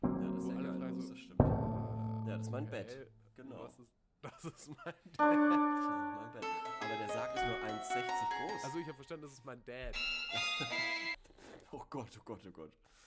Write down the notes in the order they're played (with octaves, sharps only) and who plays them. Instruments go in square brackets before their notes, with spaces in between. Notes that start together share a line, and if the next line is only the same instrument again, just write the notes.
[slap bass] F#3 A#3 C4
A2 A3
[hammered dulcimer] D4 C#5
[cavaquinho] A4
E5
G#4
D#5
F#4
E5
F#4
A#5
G#4
A#5
[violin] E6 F6
F5 D#6
E4 C7